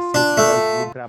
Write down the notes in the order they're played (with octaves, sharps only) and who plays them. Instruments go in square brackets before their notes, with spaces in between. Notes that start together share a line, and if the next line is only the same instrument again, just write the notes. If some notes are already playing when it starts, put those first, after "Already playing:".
Already playing: [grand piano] F4
[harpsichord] D4
A3